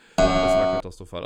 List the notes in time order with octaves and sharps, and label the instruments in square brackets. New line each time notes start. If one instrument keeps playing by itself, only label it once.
[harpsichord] F#2